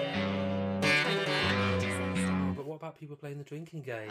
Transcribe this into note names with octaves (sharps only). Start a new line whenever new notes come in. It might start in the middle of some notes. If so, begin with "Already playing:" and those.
Already playing: C#3 E3
G2
D3 F#3
E3 G3
E3
D3 F#3
F#2 A#2
G2 B2
F#2
G2
F#2
F#2